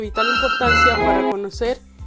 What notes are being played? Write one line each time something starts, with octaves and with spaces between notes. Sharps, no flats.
E6 F6 G6
D#2 E6 F#6 C7
C4 E4 G#4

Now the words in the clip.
vital importancia para conocer